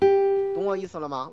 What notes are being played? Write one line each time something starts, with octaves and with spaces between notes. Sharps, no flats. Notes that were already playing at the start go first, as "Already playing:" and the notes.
G4